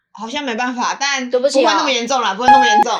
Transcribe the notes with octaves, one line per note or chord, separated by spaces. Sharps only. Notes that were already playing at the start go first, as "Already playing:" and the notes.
G#5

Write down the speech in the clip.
好像没办法，但对不起不会那么严重啦，不会那么严重。